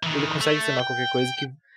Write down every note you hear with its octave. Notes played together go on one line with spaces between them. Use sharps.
D#3 E3
A3
G5